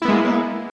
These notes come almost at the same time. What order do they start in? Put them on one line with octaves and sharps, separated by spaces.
E4 B3 G#3 A#3